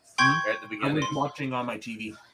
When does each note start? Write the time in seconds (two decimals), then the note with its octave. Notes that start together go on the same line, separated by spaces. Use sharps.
0.18 G5 C6 C#6 G6 G#6
1.02 C6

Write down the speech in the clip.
Mhm. at the beginning. I was watching on my TV.